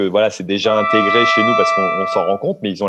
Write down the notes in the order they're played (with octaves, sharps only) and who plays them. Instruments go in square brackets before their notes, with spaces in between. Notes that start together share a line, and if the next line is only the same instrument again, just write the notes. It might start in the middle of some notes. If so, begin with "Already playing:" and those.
[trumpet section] E5 D6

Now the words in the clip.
voilà c'est déjà intégré chez nous parce qu'on s'en rend compte, mais ils ont